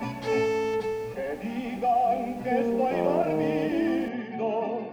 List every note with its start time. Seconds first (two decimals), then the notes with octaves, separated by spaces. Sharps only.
0.22 A4
0.81 A4
2.50 A#3
2.90 F2
3.25 D#3
3.71 E4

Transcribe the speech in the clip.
Que digan que estoy dormido